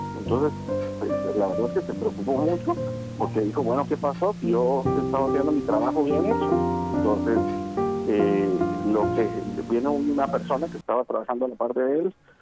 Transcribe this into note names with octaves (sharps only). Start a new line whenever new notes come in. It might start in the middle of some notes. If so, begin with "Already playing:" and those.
Already playing: G1 A#4
G1
G2 C5
C4 D5
F3 D5
G2
A#2 C5
A#2 C5
A#2
F3
F3
F3
C2 G4
C3 G4
C4 D4
F2 G4
A#4
G4
F2 F4
F2 D4
G2 F4
A#3 G4
F3 F4
G2 F4
A#1 F4
A#3
A#3
F3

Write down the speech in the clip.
Entonces, pues la verdad es que se preocupó mucho porque dijo, bueno, ¿qué pasó? Yo he estado haciendo mi trabajo bien hecho. Entonces, eh, lo que viene una persona que estaba trabajando en la parte de él,